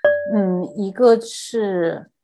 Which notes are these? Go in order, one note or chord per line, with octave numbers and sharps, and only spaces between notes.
D5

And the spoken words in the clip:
嗯，一个是。